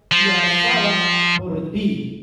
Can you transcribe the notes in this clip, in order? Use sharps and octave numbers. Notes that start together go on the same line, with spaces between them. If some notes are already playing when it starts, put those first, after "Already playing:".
F3